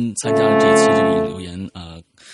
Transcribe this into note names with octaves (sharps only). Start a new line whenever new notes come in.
F2 C#3 A3